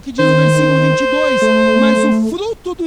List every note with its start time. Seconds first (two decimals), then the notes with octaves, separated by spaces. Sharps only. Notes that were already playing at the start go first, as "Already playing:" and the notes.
0.19 D#3 C5
1.42 A3